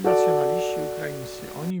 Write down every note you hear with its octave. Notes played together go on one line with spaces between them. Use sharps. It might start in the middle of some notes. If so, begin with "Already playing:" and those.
F#4 A4 D5